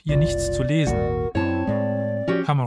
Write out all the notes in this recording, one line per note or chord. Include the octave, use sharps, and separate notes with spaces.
F#1 C2 F4 D5
G#1 D#2 A#2 F#4 A#4
F#2 C4 E4 C#5 A5
A2 G#3 D5
F3 C#4 F#4 G4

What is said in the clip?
hier nichts zu lesen. Hermann